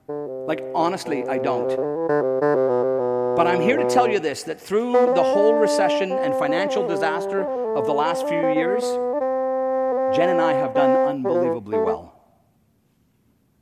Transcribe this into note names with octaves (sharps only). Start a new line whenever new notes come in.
D3
C3
B2
C3
B2
C3
C3
D3
E3
D3
C3
D3
C3
B2
C3
B2
A2
B2
B3
B3
C4
D4
C4
C4
D4
C4
B3
G3
D4
C4
B3
A3
C4
D4
C4
C4
B3
B3
D4
C4
B3
C4
C4
G3
E3
F3
E3
A3
A3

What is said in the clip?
like, honestly, I don't. But I'm here to tell you this that through the whole recession and financial disaster of the last few years, Jen and I have done unbelievably well.